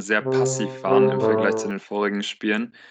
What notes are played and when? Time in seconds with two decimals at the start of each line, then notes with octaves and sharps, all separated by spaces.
0.23 C3
0.88 C3
1.20 A2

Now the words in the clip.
sehr passiv waren im Vergleich zu den vorigen Spielen.